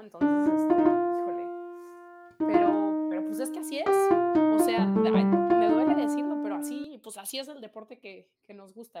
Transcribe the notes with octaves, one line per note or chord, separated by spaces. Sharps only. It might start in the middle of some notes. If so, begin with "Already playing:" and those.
D4
D#4
F4
D#4
F4
D#4
F4
D#4
G4
F4
D#4
F4
G3
A3
G3
F4
F4
D#4
D4